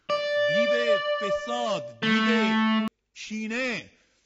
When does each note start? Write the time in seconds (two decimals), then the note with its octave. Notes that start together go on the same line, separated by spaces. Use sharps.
0.10 D5
2.03 A3